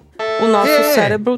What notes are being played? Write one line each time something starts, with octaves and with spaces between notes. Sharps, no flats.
A4 E5